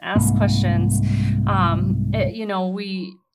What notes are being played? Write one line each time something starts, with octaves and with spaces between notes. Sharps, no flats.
C2 G#2 A#3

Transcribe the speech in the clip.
ask questions. Um, it, you know, we